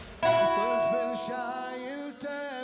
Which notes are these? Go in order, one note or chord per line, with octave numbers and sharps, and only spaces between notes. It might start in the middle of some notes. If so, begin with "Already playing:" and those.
E4 F#4